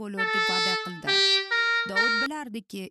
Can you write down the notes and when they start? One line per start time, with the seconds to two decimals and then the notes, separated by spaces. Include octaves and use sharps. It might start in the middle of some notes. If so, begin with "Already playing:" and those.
0.19 A4
1.08 G4
1.51 A#4
1.96 A#4